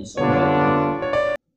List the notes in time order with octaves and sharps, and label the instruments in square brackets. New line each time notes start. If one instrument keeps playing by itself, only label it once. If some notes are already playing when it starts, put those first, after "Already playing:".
[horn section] D3 G3 B3 D4 F4 [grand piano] C#5
[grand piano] C#5
D5